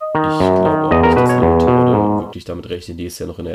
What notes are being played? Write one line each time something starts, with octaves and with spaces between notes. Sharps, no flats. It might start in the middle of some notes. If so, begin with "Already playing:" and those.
Already playing: D#5
D#3
F#2
D#3
E2 D#5
A#4
B2 B4
C#5
E2
B2
G#2